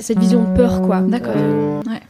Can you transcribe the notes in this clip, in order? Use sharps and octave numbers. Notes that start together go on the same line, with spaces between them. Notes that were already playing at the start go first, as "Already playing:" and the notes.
F#3
D3